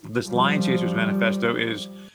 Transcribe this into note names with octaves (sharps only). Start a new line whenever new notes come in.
F3 G3